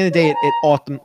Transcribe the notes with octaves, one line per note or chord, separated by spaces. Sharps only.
C#5
B4
A5
G#5
A#5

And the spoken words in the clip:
end of the day it, it ultim-